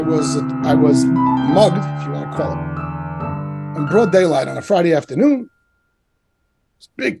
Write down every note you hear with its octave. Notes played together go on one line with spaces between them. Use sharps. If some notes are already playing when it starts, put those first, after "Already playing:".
Already playing: D2 C3 E3
E6
C2 C3 E3
B5
A5
G5
D2 D3 G5
E2 D3
E6
G2 D3 E6
E6
F6
E6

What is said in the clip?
was I was mugged, if you want to call it, in broad daylight on a Friday afternoon. Big,